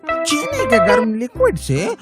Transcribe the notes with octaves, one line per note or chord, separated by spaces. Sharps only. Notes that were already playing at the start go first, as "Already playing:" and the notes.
E5
D6
C5
E5
B4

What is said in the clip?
चीनी के गर्म लिक्विड से